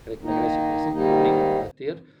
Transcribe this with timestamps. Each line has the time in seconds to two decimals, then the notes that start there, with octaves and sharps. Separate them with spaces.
0.23 D#3 A#3 D#4
0.91 G#2 D#3 G3 A#3 D#4